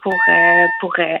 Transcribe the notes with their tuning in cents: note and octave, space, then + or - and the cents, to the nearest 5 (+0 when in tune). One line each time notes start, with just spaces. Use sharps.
A5 +45